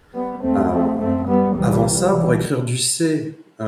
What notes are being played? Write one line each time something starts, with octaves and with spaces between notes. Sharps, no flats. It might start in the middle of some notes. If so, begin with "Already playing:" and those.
G3 B3
D#2 A3 C4
A3 C4
F#2 A3 C4
G3 B3
C2 C3 E3 G3
C2 E3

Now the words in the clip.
avant ça, pour écrire du C